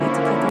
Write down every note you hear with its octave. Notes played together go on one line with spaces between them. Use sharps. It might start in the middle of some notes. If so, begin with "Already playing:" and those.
Already playing: D3 F3 A#3 C#4 E4